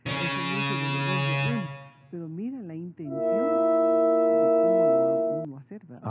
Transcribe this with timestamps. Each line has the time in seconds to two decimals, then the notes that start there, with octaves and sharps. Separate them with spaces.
0.06 C#3 C#4
3.07 A#3 E4 F4 E5